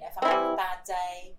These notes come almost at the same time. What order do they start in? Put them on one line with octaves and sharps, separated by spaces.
C4 E4 E3 G3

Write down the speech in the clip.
know, if I'm having a bad day,